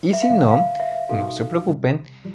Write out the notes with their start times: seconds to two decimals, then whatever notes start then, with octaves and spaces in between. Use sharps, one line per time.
0.13 E5
0.22 F5
0.51 F5
0.80 E5
1.09 D#4 F#4 A4 F5